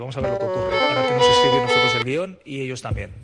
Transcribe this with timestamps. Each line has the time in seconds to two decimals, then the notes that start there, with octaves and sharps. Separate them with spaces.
0.23 G3
0.40 G3
0.47 F#3
0.71 F#3 A4
0.80 C4
0.83 D4
0.96 C4
1.07 B3
1.19 B3 B4
1.36 B3
1.52 B3
1.67 B3 A4